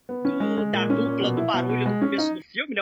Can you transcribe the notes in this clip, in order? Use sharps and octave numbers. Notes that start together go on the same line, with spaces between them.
B3
C#4
G#3
G#3
A#2
C#4
A#2
B2
E4
B2
B2
G#3
C#4
D#4